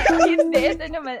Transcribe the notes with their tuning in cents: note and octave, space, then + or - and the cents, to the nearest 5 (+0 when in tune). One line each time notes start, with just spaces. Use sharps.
E4 +0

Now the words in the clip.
Hindi, ito naman,